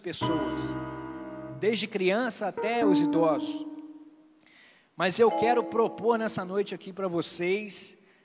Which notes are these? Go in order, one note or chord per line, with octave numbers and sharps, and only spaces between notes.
C2 D#4 B5 F#7
A#4
D4
D#4
E4 C5 D5 E5 G#5